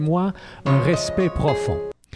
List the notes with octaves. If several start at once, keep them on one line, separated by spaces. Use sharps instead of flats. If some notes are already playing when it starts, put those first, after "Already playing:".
Already playing: F#3
C#3 F3 G#3 C#5
D#5
C#5
G#4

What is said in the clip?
moi un respect profond.